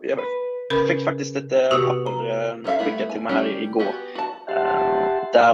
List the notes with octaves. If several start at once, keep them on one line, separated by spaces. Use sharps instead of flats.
B4
C#3 A#4 B4 B5
C3 B3 F#4 G4
A#5
B3 C#4 A4 E5 F5
G3 A3 B3 E4
G#5
D#3 G3 C#4 G4 C#5
B3 F#4 G4 G#5
F#4 A5
G4 E5 F#5 A5 C6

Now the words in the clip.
jag fick faktiskt ett eh, papper eh, skickat till mig här igår eh, där